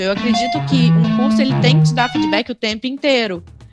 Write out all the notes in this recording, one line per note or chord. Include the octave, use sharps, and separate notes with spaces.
A3
F5
C#3
E3
A3
C#2
D#3
F#5
D#4